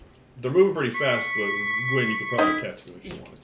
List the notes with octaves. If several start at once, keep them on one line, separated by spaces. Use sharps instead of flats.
C#6 B6
D#3 D#4 E4 D#5